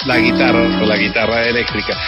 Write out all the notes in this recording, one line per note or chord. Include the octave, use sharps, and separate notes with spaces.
F#2 D4 E4